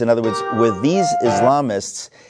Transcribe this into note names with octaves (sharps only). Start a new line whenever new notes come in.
G4 A#4
F5
D3 F3 A5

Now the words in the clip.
In other words, with these Islamists,